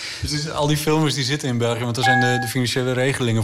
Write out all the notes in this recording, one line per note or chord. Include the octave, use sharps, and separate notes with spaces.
G5 G#6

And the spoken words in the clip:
Dus al die filmers die zitten in België, want dan zijn de, de financiële regelingen